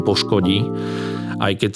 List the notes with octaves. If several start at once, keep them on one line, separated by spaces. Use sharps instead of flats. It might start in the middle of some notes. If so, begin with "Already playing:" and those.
Already playing: A#2 G3 C4 E4 F#4 G#4
A2 F3 A#3 D4 G4 A4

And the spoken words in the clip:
poškodí aj keď